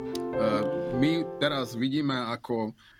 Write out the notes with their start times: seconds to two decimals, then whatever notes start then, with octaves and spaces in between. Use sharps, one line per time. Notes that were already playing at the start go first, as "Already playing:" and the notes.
Already playing: C3 G4 A4
0.13 F4
0.33 D3 C5
0.52 D4
0.72 F3
0.93 G4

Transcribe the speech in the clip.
my teraz vidíme ako